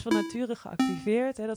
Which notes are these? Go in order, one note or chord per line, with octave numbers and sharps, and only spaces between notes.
E4
C4